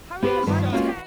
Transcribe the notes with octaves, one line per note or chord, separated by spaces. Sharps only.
B3 G4 B4 C5
G2 D#3 F3 B3
G#3 A#3 B3 C#4 F4 F#4